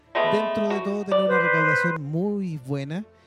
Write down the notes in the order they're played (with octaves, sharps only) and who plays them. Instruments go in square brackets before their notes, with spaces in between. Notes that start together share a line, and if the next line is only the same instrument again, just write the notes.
[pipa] G#3 A3 B3
F#4
D5
[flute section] B4 C5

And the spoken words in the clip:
dentro de todo tener una recaudación muy buena